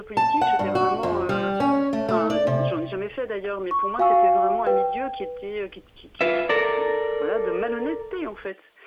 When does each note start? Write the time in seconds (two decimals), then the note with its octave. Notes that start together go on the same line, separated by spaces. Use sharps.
0.17 A5
0.41 F#5
0.59 G2
0.75 F#4
1.03 F2
1.29 G3
1.60 C#4
1.93 A3
2.09 A3
2.30 D5
2.47 C3
3.71 C#6
3.99 F#4 F5 G#5 C#6 E6
4.67 B4 G5
6.21 F4 B4 E5
6.49 A4 A#4 D5